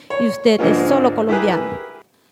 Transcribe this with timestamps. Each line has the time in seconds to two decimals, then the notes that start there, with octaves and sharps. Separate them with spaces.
0.10 C#5
0.59 G#2 D3 F3 G#3 A#3 F4
1.28 E4 G4 G#4 A#4 B4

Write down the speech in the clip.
y usted es solo colombiano.